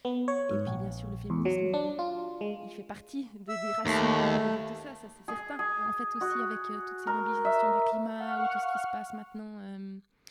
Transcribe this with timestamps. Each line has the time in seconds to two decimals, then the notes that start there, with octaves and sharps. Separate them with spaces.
0.05 B3
0.28 C#5
0.51 G#2
0.67 A#1
1.30 E2
1.45 F#3
1.74 D4
1.99 F4
2.41 G#3
3.49 E5 E6
3.86 D#2 A3
5.28 G#4
5.59 G#4
6.21 F#4
7.07 A#4
7.45 E5
8.19 F5 F#5 C#6 F6